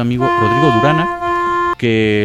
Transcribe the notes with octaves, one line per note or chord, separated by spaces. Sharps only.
F4
F4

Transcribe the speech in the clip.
amigo Rodrigo Durana, que